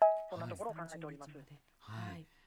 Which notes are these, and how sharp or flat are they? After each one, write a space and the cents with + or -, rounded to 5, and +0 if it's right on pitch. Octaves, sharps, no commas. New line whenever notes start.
E5 -45 G#5 +0